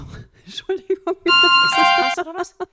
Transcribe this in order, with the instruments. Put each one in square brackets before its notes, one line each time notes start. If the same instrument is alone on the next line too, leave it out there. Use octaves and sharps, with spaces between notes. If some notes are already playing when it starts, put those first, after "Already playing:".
[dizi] C6 [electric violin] F6
[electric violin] F5 G5